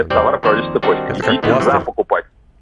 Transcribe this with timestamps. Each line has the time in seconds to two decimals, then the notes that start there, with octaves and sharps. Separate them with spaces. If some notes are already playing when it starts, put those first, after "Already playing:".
0.10 C2 G3 C4 D5
0.43 F2 D#3 A#3 C5 D5
0.83 D#3 G3 C4 D4 D#4 F#4
1.23 A3 C4 A4
1.43 D#2 A#2 D#3 A3 B3
1.60 F#2 E3 C4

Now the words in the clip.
Это да. цепочка. Это как Идите за пластырь.